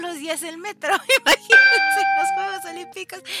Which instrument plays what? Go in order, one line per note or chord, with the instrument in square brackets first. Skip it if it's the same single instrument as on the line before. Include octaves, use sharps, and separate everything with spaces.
[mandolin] G5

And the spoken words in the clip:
los días el metro, imagínense los Juegos Olímpicos,